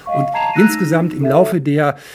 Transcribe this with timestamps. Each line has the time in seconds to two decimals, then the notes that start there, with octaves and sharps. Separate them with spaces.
0.06 D#5 F5 C#6
0.34 A5 A#5 G#6 C7 E7 F7
0.53 E6 F#6 A#6 D#7
0.68 D#4
1.21 A4 E5